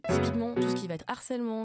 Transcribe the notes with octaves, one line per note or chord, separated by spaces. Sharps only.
E5
F#2 C#3 F#3 B3 C#5
B2 F#3 B3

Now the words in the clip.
typiquement tout ce qui va être harcèlement,